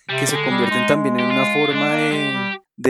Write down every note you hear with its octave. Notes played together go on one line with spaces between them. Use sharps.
C3 G3
D3
G#3
G3
D#4
G#3
G4
F4
G#3 D4
A#3
G#3 G4
G3